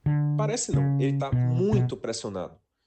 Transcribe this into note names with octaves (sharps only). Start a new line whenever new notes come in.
D3
C#3
B2
B2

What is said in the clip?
Parece não, ele está muito pressionado,